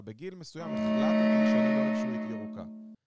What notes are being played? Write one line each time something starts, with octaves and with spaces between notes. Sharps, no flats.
F#3 A3 D#4